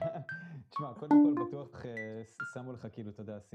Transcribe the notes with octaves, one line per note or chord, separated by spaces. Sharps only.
E5
G6
C#6
D4
F4
B6
F6